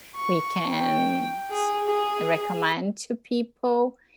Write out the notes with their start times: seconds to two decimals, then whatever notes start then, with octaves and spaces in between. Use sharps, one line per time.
0.16 C#6
0.71 G5
1.51 G#4
1.87 G#4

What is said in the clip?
we can recommend to people.